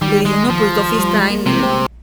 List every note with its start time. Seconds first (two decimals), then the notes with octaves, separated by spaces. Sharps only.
0.02 D#3 G3
0.25 G#3
0.50 F3
0.99 G3
1.14 G#3
1.30 A#3
1.46 C3 C4
1.63 C4